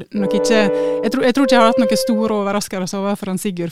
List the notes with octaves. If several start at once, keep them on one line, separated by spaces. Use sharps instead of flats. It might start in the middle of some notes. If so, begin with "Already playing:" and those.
D#3 D4 A4 B4
C5